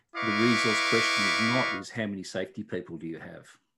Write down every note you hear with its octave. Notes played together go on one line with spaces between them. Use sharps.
E4 B4 D#5 F5 C#6 D6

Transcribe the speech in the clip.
the resource question is not is how many safety people do you have?